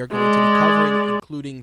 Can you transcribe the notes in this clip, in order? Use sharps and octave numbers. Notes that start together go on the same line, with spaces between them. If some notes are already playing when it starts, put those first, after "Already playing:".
G#3 D5